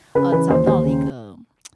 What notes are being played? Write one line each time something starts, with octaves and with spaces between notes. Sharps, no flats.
C#3 B4
E3 B4
D#2 C5
D#2 C5
C#3